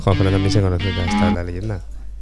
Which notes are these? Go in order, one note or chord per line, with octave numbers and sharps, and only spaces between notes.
D3
A#3
G2 G#3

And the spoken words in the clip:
Juan Fran también se conoce esta la leyenda.